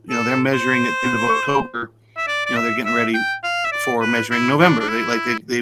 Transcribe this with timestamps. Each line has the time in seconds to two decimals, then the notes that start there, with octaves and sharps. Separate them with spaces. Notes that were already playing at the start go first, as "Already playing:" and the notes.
0.10 A4
0.54 C5
2.17 E5
2.28 D5
2.46 D5
2.56 E5
2.86 E5
3.14 G5
3.44 F5
3.65 E5
3.72 D5
4.02 B4
4.31 E4
4.59 D4
4.80 D4
4.89 E4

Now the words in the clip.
you know they're measuring at the end of October. You know they're getting ready for measuring November. They like they they,